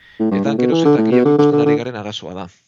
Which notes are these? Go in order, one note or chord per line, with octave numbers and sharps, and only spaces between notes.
A2
G2
A2
B2
E3
D3
A2
B2
D3
D3
D3
D3